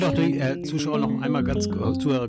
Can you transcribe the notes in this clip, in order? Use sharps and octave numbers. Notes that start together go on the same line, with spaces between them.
C#4
C#3
F3
F3
D3
D3
A3
C3
B3
F#2
G#3
F#2
C4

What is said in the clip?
doch die äh, Zuschauer noch einmal ganz äh, Zuhörer